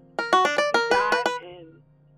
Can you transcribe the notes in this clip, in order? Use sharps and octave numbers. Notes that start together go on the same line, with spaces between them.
A#4
F#4
D4
D5
A#4
B4
B4
B4